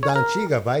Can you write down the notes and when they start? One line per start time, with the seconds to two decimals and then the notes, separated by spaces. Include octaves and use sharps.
0.03 C#5
0.09 G#5
0.16 A#4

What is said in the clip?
da antiga vai